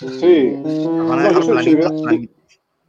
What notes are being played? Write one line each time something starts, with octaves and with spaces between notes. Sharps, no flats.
C3
G#2
C#3
D#3
E3
D#3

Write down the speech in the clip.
Sí. van a dejar si,